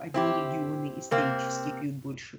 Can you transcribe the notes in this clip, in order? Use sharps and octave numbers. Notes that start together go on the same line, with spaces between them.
C4 E4 G4
C3 A#3 C4